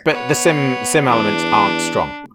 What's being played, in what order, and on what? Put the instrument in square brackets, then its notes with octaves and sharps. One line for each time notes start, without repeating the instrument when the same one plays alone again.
[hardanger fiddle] B3 C#5
[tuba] E2 [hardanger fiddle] D4